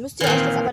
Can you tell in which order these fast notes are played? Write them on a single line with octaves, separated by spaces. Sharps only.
E3 D#3 A#2 C4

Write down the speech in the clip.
müsst ihr euch das aber